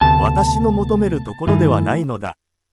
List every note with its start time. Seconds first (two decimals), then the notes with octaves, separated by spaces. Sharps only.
0.01 D2 C3 A3 B3 A5
1.47 G2 D#3 A3 E4 G#5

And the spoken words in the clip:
私の求めるところではないのだ。